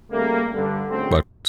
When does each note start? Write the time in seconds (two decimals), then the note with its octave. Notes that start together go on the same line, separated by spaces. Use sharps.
0.11 C#3 G3 A3 A#3
0.53 G2 D3
0.89 D2 A#2 C#3 A3 C4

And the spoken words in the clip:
But